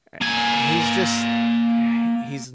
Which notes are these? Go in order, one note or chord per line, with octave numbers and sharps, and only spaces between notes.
A#3 G#5